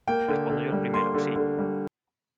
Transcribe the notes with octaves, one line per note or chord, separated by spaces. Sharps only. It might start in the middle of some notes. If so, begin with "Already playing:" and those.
A#3 G5
D3
D3
G3
A#3 C6
D3
D3
G3